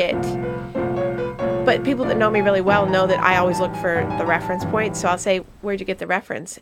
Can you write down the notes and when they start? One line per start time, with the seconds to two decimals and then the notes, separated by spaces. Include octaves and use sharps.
0.11 C2 A#2 F3 A3
0.43 B4
0.75 C2 A#2 F3 A3 C5
0.96 C#5
1.18 B4
1.39 C2 A#2 F3 A3 C#5
2.03 C2 A#2 F3 A3 D5
2.34 G#5
2.67 B1 A2 E3 G3 A5
2.88 A#5
3.10 B5
3.31 B1 A2 E3 G3 A#5
3.51 A5
3.74 G#5
3.94 B1 A2 E3 G3 F#5
4.10 G#5
4.26 A#5
4.42 A5
4.59 B1 A2 E3 G3